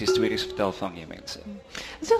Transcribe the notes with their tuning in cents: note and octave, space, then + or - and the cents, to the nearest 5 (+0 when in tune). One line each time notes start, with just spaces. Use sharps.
F#4 +5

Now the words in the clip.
jy stories vertel vang jy mense. So